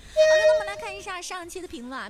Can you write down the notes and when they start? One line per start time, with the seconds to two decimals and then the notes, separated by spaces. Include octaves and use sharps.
0.17 D#5